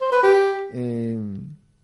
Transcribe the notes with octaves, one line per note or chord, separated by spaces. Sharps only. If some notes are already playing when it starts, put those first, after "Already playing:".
C5
B4
G4